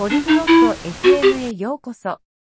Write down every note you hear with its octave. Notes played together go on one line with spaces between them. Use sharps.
D4
D#4
E4
F#4
G4